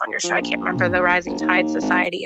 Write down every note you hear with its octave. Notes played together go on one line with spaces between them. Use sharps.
F3
A#1
D2
G1
D#2
G#1